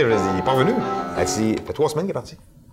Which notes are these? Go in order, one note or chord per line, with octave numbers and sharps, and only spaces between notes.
D3 G3 C4 F4
B2
G3 C4 E4
B2
G3 C4 E4
F2
C#3 F#3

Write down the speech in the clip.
Je lui ai dit, il est pas revenu. Elle dit, ça fait trois semaines qu'il est parti.